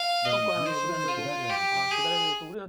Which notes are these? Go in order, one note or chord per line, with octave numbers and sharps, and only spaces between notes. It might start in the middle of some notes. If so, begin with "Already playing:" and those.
Already playing: F5
D#5
C5
F4
G4
G#4